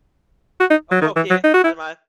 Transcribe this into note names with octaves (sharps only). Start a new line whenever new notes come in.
F#4
D#4
F#3
D#3
E3
F#3
D#4
F#4
E4